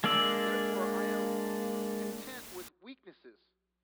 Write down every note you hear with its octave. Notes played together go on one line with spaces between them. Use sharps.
G#3 A#3 D4 D5 E6